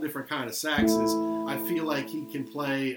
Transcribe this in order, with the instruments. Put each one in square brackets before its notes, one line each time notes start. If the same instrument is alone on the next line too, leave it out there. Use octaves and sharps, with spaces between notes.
[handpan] A3 E4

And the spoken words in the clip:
different kind of saxes. I feel like he can play